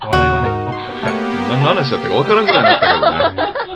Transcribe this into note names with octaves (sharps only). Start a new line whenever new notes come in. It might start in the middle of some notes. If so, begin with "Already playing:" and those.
D#2 C#3 D#4 F#4
G#2 A#4
A#3 B3 G4 C6
A3 C#5 C#7
G4 A5 F#6